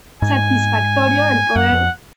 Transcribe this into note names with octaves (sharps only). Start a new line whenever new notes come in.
G#2 G#5
F#2 F#5
F2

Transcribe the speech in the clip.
satisfactorio el poder